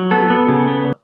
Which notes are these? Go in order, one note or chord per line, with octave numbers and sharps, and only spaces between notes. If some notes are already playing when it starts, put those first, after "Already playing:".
Already playing: F#3
B3 A4
B3
C#3
B3